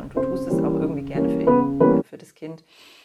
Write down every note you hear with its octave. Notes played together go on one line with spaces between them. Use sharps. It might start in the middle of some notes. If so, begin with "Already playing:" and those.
C#3 C4 C5
E3 G3 A#3 C#4
C#3
E3 G3 A#3 C#4
C#3 B3 B4
E3 G3 A#3 B3 C#4 B4